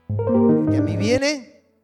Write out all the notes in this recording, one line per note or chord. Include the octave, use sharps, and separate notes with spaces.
G#2
A#4
A#3 C5
G4 A#4
D#3 D#4
G#2 D#4
D4
G#2
D4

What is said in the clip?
El que a mí viene